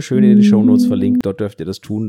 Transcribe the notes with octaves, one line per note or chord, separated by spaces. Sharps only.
G#3
B3